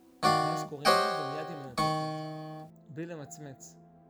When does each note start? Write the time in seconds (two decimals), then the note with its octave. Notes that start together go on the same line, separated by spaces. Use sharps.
0.23 D#3 F#4 D5 F5
0.85 G4 C5 C#5 D#5 F#5 G5
1.78 D#3 C#6